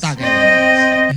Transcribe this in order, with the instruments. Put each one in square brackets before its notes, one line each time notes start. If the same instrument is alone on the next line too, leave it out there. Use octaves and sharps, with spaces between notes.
[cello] C4 D#5